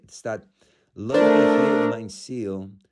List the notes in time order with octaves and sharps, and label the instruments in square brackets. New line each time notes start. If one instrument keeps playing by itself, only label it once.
[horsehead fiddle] A3 A#4 [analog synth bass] D4 [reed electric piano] C5 D5